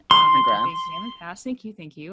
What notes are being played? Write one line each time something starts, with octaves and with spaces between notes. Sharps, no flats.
C6